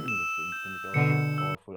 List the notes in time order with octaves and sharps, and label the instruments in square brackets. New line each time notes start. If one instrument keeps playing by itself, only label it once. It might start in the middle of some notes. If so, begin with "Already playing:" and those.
Already playing: [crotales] E6
E7
G6
[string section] B2 D3 [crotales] C#7
[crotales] E6